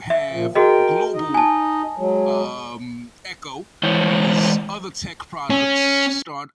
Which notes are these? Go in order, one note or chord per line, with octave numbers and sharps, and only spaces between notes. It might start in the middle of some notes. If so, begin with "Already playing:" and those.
E5
A#2 F3
F#4 G#4 A#4 D#5 G5
D#4 D#5
G#5 A5
F#3 G#3
E3 G#3 C5 C#5
C#4